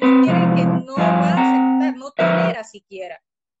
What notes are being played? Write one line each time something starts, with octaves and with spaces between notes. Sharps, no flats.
C4 B4
C3 E3 F3 G#3
G2 F3 F4 G4 G#5
C4 F#5 A#5
F3 A#4 B4 E5